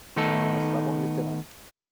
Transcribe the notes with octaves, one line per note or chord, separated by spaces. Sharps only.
D#3 A3 B3 D#4 A4